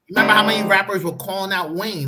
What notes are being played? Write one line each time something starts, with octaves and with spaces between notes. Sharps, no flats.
D3 G3 C4 D#4